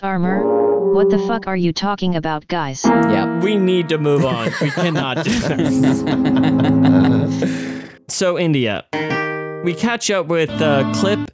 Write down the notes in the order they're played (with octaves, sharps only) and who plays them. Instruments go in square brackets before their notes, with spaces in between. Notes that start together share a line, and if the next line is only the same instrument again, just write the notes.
[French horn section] G2 A#2 A#3 C#4 G#4
F#3 G3 G4
[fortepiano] E3 A#3
[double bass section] E2 A2 E3 G#3 C4 C#4
[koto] D#3
G4
[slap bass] D#1 A2 B3 [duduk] A3 [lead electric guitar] D4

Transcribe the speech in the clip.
armor? What the fuck are you talking about, guys? Yep. We need to move on. We cannot do this. So India, we catch up with uh, Clip,